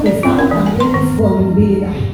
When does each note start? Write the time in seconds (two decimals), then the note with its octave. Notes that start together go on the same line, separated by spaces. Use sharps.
0.06 D5
0.23 F4
0.39 A#4
0.51 E3
0.66 G#5
0.80 C6
0.94 D#3